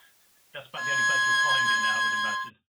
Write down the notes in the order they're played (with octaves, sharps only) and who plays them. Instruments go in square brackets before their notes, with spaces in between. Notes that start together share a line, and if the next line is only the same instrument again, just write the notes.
[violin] C6 G#6